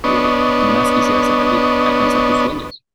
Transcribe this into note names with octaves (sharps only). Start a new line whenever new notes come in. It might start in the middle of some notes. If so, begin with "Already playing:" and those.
B3 D4 C#5 D#5